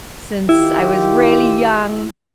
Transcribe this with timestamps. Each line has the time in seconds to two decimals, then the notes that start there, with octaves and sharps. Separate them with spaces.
0.49 D#3 E4 F4 G4